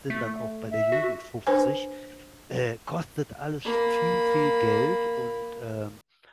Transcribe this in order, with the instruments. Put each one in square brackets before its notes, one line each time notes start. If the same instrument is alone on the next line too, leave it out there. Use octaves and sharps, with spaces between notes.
[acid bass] A3
[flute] E5
[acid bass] F#4
[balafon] D4 B4 C5 G#5
[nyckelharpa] A#3 B5